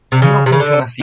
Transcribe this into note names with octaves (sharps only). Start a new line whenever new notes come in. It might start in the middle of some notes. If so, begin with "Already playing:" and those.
C3
C#3
C3
C#3
D3